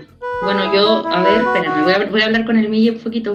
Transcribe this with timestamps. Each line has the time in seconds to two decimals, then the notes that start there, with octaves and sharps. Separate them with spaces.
0.22 B4
0.42 G#4
0.63 E4
0.84 E4
1.04 E4
1.24 B4
1.46 F#4
1.65 F#4